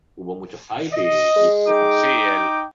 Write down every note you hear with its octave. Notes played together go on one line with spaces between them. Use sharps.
D#5
G#3
D#4 G5 D6